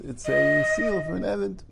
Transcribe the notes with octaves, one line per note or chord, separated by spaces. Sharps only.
D#5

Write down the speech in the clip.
It's a seal for an evid.